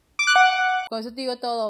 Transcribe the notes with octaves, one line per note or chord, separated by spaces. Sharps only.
D6
F#6
F#5